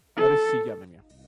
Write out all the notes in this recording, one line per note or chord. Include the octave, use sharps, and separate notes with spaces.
A4